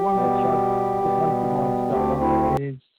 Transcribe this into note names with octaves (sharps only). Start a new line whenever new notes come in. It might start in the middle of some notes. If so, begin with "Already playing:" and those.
Already playing: G4
B2 G3 B3
B2 G3 B3
D2 D3 A3 C4 G4
E4